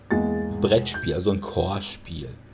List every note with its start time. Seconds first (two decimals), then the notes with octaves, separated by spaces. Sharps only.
0.11 E2 G#3 A#3 A6
0.94 G6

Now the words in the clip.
Brettspiel, also ein Core-Spiel.